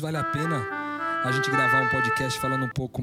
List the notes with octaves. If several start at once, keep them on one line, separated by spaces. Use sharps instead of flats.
E4
A4
G4
D4
E4
G4
A4
A4
A4
A4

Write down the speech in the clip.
valha a pena a gente gravar um podcast falando um pouco